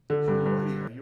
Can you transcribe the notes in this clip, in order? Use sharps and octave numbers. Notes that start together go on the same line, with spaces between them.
D3
G2
G2